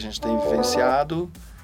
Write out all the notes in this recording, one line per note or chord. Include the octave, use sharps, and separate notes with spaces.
D4
D2
B3
D4